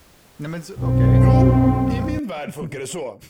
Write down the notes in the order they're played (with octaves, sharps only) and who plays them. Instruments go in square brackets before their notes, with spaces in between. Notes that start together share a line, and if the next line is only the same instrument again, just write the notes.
[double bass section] B1 F#2 C4